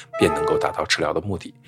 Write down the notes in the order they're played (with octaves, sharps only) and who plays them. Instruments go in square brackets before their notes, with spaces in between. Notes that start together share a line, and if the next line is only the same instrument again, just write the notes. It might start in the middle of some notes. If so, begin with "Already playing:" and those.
[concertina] E5
G#4
A4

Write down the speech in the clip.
便能够达到治疗的目的。